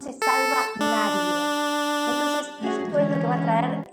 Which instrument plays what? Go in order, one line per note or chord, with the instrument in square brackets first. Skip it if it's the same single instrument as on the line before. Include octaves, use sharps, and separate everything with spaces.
[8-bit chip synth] A4
D4
[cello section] A3 C#4 F#4 G#4
D3 E3 G#3 C#4